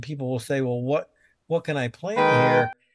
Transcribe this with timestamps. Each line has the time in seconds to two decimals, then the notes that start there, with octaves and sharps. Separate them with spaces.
2.17 D#3 G#3 B4 G5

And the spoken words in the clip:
people will say, "Well, what what can I plant here?"